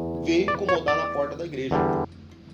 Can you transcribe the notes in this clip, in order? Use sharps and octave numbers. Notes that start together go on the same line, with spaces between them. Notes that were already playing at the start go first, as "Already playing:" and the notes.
Already playing: E2
D5
C#5
D5
E2 D3 G3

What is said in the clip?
veio incomodar na porta da igreja.